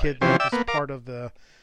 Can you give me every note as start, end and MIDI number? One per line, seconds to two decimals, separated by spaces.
0.21 0.36 48
0.21 0.36 52
0.21 0.36 53
0.21 0.36 61
0.21 0.36 67
0.21 0.36 72
0.40 0.48 74
0.40 0.48 76
0.40 0.48 79
0.40 0.48 88
0.52 0.62 58
0.52 0.62 59
0.68 0.78 70
0.68 0.78 77
0.68 0.78 86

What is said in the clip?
kid that was part of the